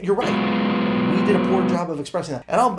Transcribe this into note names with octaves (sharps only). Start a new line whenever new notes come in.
F#3 G#3 B3 F4 F#4 G#4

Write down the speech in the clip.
you're right. We did a poor job of expressing that. And I'm,